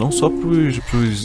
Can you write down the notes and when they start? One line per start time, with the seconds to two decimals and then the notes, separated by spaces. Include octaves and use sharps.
0.09 F4
0.18 C#4
0.26 F#4